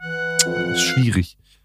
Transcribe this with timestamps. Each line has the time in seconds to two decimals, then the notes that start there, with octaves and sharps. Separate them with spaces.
0.01 E3 F#5
0.46 F2
0.86 F5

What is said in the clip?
ist schwierig.